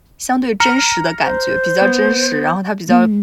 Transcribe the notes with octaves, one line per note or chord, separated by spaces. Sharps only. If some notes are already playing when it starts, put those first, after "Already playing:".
A#5 F6 C#7
C5
B3